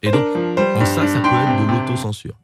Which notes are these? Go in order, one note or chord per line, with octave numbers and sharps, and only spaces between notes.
C5
D4 A#4
F3
G3 C5
G2
D4
D4 G5 C6
C3
C3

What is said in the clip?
Et donc, en ça, ça peut être de l'autocensure.